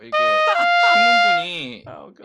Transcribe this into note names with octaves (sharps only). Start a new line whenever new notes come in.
D#5
F5